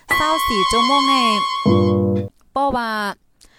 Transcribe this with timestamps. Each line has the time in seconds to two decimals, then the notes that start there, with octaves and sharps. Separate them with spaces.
0.11 C6 C#6 B6
1.66 G2 A#2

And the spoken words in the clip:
24ชั่วโมงใน ป้อว่า